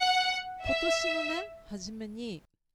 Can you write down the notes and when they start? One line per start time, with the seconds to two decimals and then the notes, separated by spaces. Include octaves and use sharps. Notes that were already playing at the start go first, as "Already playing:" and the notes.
Already playing: F#5
0.64 E5